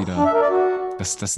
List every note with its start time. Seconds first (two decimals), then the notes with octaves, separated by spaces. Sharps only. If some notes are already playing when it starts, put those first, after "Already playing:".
0.17 D4
0.25 E5
0.33 A#4
0.41 D5
0.50 F#4